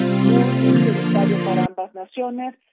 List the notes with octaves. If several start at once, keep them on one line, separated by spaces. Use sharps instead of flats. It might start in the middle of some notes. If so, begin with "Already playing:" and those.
Already playing: C3 G3 C4 F4
D3 F3 A#3 F4